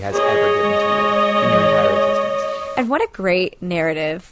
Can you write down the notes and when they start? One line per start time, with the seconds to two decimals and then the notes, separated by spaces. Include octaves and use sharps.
0.13 G#4 C#5 D#5
0.61 G#3